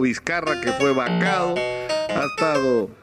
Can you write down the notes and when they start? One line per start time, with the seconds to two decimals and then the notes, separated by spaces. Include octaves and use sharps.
0.47 F4
0.67 C4
0.80 C#5
1.07 A#1
1.25 D3
1.56 B2
1.89 D#4
2.09 G#2
2.22 D#6
2.38 A4
2.55 C5